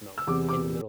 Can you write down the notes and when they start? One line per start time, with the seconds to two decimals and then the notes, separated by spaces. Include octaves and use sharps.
0.18 E6
0.27 E2 C3 E3 D6
0.49 D6